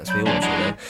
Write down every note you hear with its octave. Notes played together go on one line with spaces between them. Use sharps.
F#3 D5 B5 G6
A#2 D3 D4 C#5 D5 G#5
E3 G#3 F#4 D#5 A#5
G3 D#4 G#5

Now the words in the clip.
所以我觉得